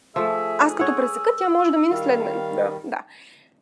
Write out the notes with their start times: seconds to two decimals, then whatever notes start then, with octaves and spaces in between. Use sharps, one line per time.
0.16 F3 A3 G#4 E5
0.79 C#5 F#5 E6
1.90 D#3 G3 F5